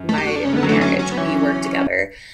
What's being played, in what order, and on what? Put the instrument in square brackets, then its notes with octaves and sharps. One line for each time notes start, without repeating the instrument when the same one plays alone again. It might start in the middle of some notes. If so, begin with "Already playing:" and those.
Already playing: [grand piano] F#2
[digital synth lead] A3
G4
F#4
D4
[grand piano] C#3 [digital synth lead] C#4
[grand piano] D3 [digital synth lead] A3 B3
[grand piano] F#3
[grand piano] E3 [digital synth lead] A3
[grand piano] F#3 [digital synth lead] C#4
[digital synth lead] C#4
B3
[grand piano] E3 [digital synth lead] C#4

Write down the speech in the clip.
my marriage we worked together